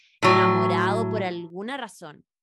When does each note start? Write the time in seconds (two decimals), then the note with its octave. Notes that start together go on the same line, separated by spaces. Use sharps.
0.23 A2 F#3